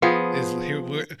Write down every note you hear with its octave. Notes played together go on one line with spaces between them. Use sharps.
F3 B3 G#4